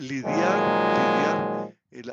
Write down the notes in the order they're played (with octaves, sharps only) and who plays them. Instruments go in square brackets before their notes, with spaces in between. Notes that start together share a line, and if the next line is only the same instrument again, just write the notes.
[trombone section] A#2 D#3 F3 F#3 G#3